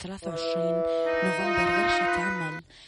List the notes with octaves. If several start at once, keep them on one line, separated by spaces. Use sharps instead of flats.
E3
D#4
F4
B4